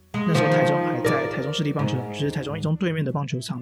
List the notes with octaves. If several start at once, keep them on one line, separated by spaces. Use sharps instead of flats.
G#3
D#3 F3
A#4 D5
G#2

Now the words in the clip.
那时候台中还在台中市立棒球场，就是台中一中对面的棒球场。